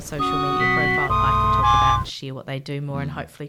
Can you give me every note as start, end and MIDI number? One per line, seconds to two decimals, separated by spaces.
0.19 0.57 61
0.19 1.09 66
0.19 0.74 87
0.60 0.96 47
0.60 0.96 54
0.60 0.96 60
0.60 1.08 95
1.09 2.02 35
1.09 2.02 43
1.09 2.02 47
1.09 1.62 57
1.09 2.00 84
1.09 1.60 87
1.63 1.94 80
1.63 1.95 86